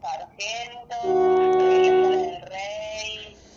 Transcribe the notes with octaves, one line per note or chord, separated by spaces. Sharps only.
D#2 F#4